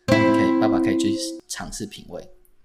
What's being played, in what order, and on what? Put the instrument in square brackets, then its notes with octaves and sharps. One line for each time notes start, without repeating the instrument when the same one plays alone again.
[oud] C4 E4